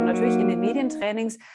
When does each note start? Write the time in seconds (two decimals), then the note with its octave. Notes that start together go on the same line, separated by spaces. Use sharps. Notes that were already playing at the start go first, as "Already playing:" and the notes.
Already playing: A#3 D#4 F#4
0.13 F#3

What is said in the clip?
Und natürlich in den Medientrainings